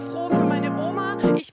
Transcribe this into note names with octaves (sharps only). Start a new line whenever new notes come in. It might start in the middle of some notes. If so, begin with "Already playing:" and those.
Already playing: A#2 C#4
A#2 F3 G#3 C#4 F4
D3 F3 A#3 D4